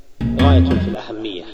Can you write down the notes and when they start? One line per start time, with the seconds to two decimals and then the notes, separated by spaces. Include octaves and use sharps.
0.21 A#1
0.39 F2
0.71 G3